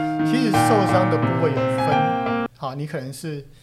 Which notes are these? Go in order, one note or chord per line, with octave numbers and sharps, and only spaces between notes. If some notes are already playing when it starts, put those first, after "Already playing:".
Already playing: D#3 F5
D#3
A#2 G5
A#2
C3
C4
G#5
A#3 G5
A#3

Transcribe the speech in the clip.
其实受伤的部位有分，好，你可能是